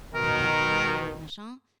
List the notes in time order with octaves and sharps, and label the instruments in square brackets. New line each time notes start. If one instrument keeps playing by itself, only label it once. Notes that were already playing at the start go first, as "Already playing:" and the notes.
[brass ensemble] B2 D#3 [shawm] A#4